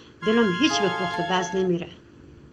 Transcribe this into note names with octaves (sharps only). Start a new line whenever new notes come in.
C6 F6 G#6
G#4 A4 D#5 F5
A5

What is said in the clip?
دلم هیچ به پخت و بز نمیره.